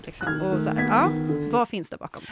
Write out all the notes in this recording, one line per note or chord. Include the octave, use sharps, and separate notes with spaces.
F#6
D#3 F6 G#6
D#3
B3 G#6 B6
D#3
D3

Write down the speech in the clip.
Liksom? Och så här, mm. ja, vad finns det bakom?